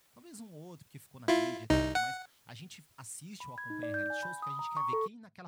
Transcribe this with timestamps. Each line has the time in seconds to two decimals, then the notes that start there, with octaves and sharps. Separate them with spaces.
1.28 E4 F4
1.70 C2 D#4
1.95 F#5
3.40 B5
3.58 G#6
3.70 D#4
3.83 D5
3.94 G6
4.10 G#5
4.23 B5
4.42 D#6
4.59 A#5
4.77 C#6
4.93 A4